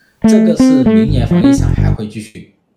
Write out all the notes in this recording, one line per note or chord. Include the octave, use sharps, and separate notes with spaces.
A3
C4
A3
G#1
F3
C#4
F1
G1